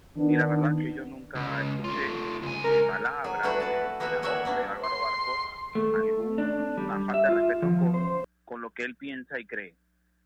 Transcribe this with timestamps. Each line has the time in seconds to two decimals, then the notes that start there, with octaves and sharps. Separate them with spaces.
0.17 D#3 B3 D4
1.35 C#2
1.84 A3 F4
2.42 C#2 G#5
2.64 A#4
3.24 F#3 G#4
3.43 A3 B3 D4 E4 F#4 B4
3.60 F#4 A5
4.00 A#3 B3 F#4 G#4 C#5 E5
4.22 A#3 F#4 C#5 D5 E5
4.45 A#3 B3 D4
4.84 C6
5.75 A3
6.38 D4
6.77 G3
7.14 E5
7.29 F4
7.62 F3
7.94 C5